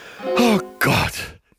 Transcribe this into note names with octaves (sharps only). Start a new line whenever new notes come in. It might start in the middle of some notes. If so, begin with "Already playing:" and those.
G#3 C4 F#4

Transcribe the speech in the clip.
Oh Gott,